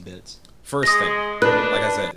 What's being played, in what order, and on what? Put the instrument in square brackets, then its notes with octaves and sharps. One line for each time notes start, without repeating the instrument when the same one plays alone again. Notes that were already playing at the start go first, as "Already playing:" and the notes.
[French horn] G#3 [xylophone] D#6 A#6
[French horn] D4 [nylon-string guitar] B4 [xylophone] F#6